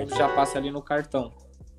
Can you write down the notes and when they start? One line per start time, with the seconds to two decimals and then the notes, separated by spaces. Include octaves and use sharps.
0.12 G4
0.16 B4
0.20 A4
0.24 C#5
0.28 F#4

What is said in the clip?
mundo já passa ali no cartão.